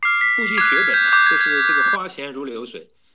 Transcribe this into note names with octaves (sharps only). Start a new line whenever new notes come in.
D6 F6 C7
B6
D6 F#6 G#6
G#6
G6
D6 F#6 G6
G#6
G#6